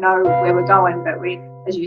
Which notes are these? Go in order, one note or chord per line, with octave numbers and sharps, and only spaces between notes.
C3 B4 F5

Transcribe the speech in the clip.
know where we're going, but we as you